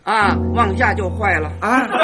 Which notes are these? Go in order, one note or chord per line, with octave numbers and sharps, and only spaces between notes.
F1 F#3 A#3 C4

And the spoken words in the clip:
啊，往下就坏了啊？